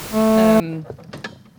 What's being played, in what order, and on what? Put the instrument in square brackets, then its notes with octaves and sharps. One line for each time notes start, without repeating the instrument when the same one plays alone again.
[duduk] A3